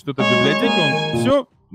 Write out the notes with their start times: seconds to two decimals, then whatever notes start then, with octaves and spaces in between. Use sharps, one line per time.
0.19 G#3 C#5
0.33 F#3
0.44 G#3
0.62 A#3
0.66 G#3 G#5
0.91 D#3
1.13 A#2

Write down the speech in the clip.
что это библиотеки, он все,